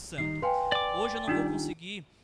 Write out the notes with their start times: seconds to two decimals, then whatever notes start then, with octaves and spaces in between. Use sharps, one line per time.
0.18 D#3 G3 D#4 C7
0.42 B4 F5 G5 G#5 C6
0.72 D5 D6
1.28 D#3 G3 D4 D#4 F4